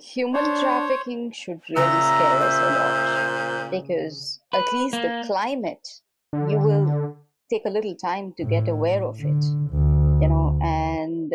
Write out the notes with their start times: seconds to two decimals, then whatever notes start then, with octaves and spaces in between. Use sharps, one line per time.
0.34 D4 C5 C#5
1.76 A#2 C#3 E5 A#5
2.41 C5
4.53 B4
4.93 A#3
6.33 D3
8.41 A2
9.20 D3
9.71 D2